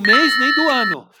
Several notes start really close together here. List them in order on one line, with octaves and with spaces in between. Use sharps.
A#6 A6 E6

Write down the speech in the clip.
mês nem do ano,